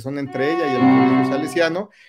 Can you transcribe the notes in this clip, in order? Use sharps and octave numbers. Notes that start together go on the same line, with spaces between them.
F#4
C3 G3 C4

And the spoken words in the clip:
son entre ella y el Colegio Salesiano,